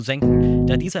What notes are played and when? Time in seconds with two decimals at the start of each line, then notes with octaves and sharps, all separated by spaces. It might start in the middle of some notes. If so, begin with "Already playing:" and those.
0.22 G#1 B2